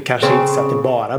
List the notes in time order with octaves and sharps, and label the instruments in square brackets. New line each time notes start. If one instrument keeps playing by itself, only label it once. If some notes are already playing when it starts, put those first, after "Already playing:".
[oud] C#3 C4 C#4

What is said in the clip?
kanske inte så att det bara